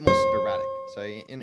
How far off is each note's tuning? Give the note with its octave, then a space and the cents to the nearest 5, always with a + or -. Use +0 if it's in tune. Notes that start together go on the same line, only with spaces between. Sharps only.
C5 +40